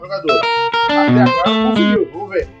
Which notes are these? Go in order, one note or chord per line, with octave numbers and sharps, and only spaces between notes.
E5
A#4
A#4
D4
B2
C5
A3
G#3